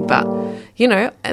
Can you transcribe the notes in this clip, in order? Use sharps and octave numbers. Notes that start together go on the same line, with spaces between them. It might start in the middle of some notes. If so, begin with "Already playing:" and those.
Already playing: A2 G3 A#3